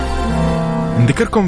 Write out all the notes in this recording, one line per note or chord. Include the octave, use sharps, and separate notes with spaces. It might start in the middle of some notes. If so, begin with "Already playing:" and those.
E3 A#3